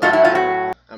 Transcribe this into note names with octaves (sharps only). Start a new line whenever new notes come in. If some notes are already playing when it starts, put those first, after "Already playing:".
A2 F#3 A3 F4
E4
F4
F#4